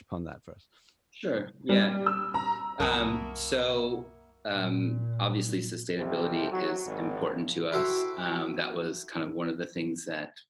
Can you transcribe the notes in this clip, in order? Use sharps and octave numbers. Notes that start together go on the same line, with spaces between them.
G3
E6
A#5
C2 F#2 A#3 E4 F#4 A#4 A5 D#6
A#2
C2 F2 C3
F#3
G#1
E4 F#4 A4 C5 G5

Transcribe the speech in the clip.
upon that for us. Sure. Yeah. Um, so um, obviously, sustainability is important to us. Um, that was kind of one of the things that